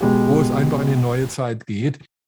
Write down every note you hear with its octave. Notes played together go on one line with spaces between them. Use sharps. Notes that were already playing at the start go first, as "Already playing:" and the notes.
B2 G#3 G4